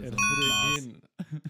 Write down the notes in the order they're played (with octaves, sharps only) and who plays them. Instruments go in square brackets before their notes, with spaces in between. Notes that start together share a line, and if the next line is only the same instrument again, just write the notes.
[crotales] C#6 F#6 D#7
G7